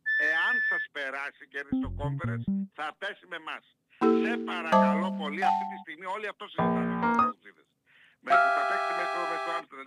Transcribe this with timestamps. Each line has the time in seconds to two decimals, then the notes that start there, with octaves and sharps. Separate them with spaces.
0.06 A6
1.72 C4
1.84 F1
2.04 C#3
2.24 A#2
2.48 G3
4.01 A#3 E4 G4 A4
4.72 G3 C5 E5 A5 D6
5.42 F#5 G5 A5
6.58 A#1
7.02 A#3
7.19 D#6
8.30 G4 E5 F5 G#5 E6 F6